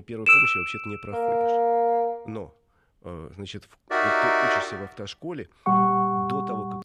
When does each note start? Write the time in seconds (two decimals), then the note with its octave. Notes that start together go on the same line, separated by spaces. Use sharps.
0.26 E6 D7 E7
1.13 A#3
3.91 D#4 F#4 G4 A#4 D5 E5
5.66 A#2 G3 G4 F#5 C#6